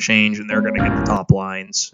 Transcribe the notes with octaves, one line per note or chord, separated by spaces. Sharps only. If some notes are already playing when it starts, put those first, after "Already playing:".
G#3 B3 C#5
A1 F#2 F5 F6